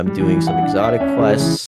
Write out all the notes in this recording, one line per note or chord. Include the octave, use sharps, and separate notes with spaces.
G3
E3
F#5
D4
E5
C#4
C#3
E3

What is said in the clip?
I'm doing some exotic quests,